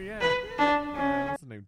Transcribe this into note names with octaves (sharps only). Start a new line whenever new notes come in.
B4
D4
C#4